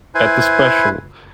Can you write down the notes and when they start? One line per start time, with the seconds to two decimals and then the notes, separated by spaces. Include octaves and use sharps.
0.15 E4 B4 C5 G#5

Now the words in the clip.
Это special.